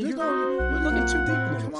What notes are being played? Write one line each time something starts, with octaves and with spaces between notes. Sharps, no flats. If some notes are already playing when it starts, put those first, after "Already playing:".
D#4 F#4 C5
B1 F#5
A#3 F4
A2 C4 E4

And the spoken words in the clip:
you- You're, no- you're, you're do you- looking too deep into Come this.